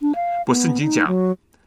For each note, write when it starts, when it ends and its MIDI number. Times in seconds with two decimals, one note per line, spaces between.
0.02 0.12 62
0.15 0.42 77
0.48 0.79 59
0.82 1.07 63
1.07 1.32 54